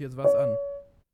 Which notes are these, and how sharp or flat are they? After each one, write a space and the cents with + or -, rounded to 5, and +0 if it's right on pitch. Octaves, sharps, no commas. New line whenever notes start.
C#5 +30